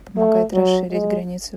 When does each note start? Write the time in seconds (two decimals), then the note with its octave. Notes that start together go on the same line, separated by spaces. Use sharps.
0.17 A3
0.54 F#3
0.91 G#3